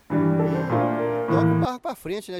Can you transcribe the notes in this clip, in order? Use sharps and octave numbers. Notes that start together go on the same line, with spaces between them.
G2 E3 G3
A4
C5
A#2 A3 D4 F4
A#4
A2 E3 A#3